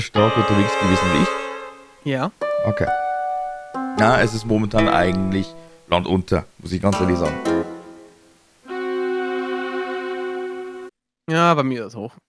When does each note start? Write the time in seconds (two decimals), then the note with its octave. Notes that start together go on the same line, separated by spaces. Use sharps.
0.16 C#4 G#4 A4 C5 D5 D#5
2.41 D5
2.87 F#5
3.74 C4
3.97 G#4
4.78 E3
6.92 G3 A3
7.05 C4
7.25 F#4 B4
7.45 F2 F3 C4 E4 F4 G#4 D#5
8.67 C4 F#4